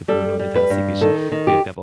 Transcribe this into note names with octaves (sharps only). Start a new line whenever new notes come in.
G3 A4
G3
B4
G2
D#3 A4
D#3
G4